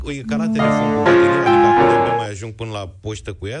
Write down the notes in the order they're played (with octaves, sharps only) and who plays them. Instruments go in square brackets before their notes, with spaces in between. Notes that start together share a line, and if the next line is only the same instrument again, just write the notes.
[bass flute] A3
[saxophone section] D3 [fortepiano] D#5 F5
[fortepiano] C#3 F3 G#3 [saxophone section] F4
[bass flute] G#3 [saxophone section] F4 [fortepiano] G5 E6 [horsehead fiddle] G#5
[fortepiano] F2 D3 F#3 [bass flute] A#4